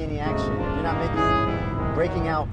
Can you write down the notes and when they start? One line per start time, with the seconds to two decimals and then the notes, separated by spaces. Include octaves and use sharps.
0.25 C#3 A3 C4 D#4 F#4
0.54 F3 A#3 D4 F4
0.84 G2 D3 D#3 G3 A#3 D#4
1.14 E3 G#3 C#4 E4 G#4
1.44 G#2 D#3 G3 B3 E4
1.74 C3 D#3 G#3
2.03 G2 D#3 F#3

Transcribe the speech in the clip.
any action, if you're not making breaking out